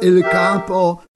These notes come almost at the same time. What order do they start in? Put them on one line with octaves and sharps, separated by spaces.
E5 G4 A#4